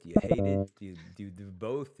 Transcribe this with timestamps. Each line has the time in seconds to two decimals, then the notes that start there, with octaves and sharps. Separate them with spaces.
0.16 G#3
0.23 G2
0.31 E3
0.38 G2